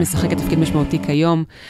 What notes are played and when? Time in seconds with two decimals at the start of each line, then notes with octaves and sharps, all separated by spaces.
0.06 F#3
0.15 G1 F2 C#3 E3 G3
0.39 F#3
0.63 G3
0.70 F#3
0.78 G3
0.84 F#3
0.88 G3